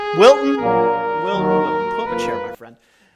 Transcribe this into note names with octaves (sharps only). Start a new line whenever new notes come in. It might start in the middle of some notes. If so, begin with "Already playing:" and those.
Already playing: G#4
A#1 A#2 F#3 A#3 A#4
D#2 D#3 F#3
F#1 F2 F3 A#3 B4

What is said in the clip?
Wilton, Wilton, Wilton. Pull up a chair, my friend.